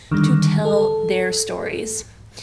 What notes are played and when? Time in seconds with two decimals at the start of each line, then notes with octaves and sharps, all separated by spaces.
0.11 D3 D#3 G3
0.65 A4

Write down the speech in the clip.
to tell their stories